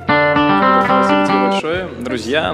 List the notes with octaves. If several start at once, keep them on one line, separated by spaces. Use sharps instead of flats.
D3 D4
D4
G3
C4
B3
G3 C4
D4
G3 D4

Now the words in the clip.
Круто, спасибо тебе большое, друзья.